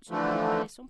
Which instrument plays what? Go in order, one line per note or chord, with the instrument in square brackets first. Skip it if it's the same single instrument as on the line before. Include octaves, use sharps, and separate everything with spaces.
[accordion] D3 E3 F3 A3